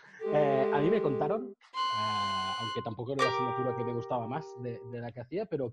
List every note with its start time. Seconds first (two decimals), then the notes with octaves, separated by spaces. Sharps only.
0.20 G#3 G4 A4
1.74 C6 F#6
3.19 G4 A#4 D6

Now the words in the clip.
eh, a mí me contaron eh, aunque tampoco era la asignatura que me gustaba más de, la que hacía, pero